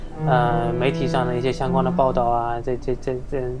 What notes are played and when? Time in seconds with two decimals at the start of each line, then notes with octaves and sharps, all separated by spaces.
0.16 D#3
0.45 E3
1.63 F3
1.92 F#3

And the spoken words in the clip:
呃媒体上的一些相关的报道啊，这这这这